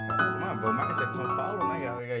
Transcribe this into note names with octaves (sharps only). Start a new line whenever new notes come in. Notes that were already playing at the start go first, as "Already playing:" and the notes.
Already playing: A2 G#6
E6
F#3 D#6 F#6
A2 C#6 E6
D#6
E6
D#6 F#6
F#3
D#6
C#6 E6
F#2 A5 C#6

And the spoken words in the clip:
caralho. Mano, vamos mais. Você é de São Paulo, né? A